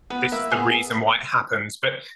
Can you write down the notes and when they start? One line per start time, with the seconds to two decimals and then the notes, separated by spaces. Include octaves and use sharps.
0.10 B3 B4
0.32 A#3 E5
0.52 B3 G#4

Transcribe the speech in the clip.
this is the reason why it happens, but